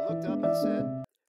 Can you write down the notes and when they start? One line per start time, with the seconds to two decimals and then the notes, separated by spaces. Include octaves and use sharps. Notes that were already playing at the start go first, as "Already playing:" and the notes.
Already playing: D5 E5
0.09 E3
0.27 G#3 B3 D4
0.43 E3 D5 E5
0.61 G#3 B3 D4
0.79 C3